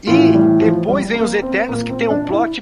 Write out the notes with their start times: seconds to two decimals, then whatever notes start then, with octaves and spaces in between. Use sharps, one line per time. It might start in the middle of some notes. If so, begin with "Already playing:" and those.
0.07 A2 E3 F4
0.34 G3
0.61 F3
0.89 G3
1.15 A#3
1.42 C4
1.69 A#2 A#3
1.90 C4
2.10 D4
2.30 E4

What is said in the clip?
E depois vem os Eternos, que tem um plot